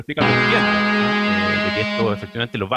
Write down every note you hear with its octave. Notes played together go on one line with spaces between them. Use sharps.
B1 G#3 G#4